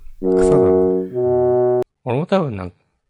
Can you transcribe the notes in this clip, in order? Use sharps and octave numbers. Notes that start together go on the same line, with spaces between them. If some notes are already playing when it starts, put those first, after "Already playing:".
F#2
B2